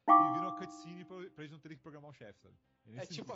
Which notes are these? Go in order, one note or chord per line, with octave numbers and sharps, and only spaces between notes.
D#4 E4 F5 G5 C#6 D6